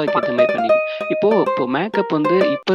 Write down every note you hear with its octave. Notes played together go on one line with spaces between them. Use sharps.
D5
D5
D#5
D5
F5
D#5
D#5
D5
C5
A#4
C5
D5